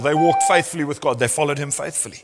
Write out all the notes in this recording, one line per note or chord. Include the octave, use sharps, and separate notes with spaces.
G5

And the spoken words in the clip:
They walked faithfully with God, they followed Him faithfully.